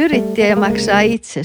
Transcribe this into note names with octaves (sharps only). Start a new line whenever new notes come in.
G3 A3
A#3
A3
G#3 A#3
A3
C#2 C3 G#3 A#3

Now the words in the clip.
yrittäjä maksaa itse